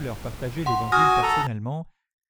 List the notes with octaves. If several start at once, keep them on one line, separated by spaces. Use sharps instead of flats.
F#5 C6
F#4 G#5 D#6 F6 A#6
A4 A#5